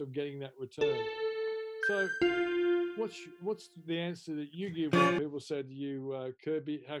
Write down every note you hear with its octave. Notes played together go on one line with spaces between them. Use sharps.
A4
G6
F4
F3 G3 C#4 F4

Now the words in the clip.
of getting that return. So, what's what's the answer that you give when people say to you, uh, Kirby, how